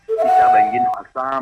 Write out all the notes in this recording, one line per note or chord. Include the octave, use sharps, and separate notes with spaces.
A4
E5
F#5